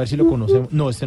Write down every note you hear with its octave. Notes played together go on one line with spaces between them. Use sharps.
E4
G4